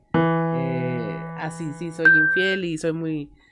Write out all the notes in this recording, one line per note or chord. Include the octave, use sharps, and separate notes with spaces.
E3
G6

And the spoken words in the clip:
eh, así, sí, soy infiel y soy muy